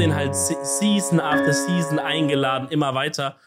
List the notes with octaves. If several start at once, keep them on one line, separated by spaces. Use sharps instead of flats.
C#3
C#4 G#6 A6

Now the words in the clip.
den halt Season after Season eingeladen, immer weiter.